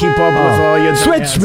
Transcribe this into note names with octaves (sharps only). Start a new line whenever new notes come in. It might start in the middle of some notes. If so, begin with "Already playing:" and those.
G#4